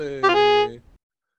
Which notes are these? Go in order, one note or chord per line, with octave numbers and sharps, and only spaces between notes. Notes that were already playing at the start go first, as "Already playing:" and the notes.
G4
F4
G#4